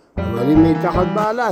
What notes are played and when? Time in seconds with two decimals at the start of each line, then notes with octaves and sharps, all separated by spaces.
0.17 F2 G3
0.36 A#3
0.55 G1 G2 E3
0.75 E3
0.94 A1 A2 G3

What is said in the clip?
אבל אם היא תחת בעלה,